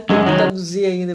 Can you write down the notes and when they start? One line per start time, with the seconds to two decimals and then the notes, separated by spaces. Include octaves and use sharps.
0.10 F#2 G#3
0.26 D#3 F#3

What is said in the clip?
Tem que traduzir ainda.